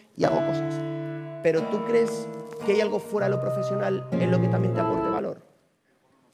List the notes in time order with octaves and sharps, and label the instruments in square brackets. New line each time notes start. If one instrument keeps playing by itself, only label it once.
[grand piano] D3 E4
[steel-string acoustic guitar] D#3 E3 A3 A#3 D4
G#2 A#3 G#5 A#5
[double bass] C3 [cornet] D#5
[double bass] A#2 [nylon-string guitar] F3 A#3 C#4 [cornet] G#4
[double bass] E4 [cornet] A4